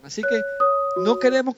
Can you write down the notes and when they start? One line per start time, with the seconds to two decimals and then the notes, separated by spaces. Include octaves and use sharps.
0.23 C#5 F#6
0.60 C#5 D#6
0.96 F#4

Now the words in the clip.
Así que no queremos